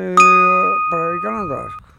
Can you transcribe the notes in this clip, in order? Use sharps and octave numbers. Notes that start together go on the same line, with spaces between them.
D#6 D#7